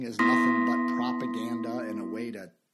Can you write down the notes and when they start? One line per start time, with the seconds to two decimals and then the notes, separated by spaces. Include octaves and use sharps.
0.19 B3 E4 C6 D#6 A#6 B6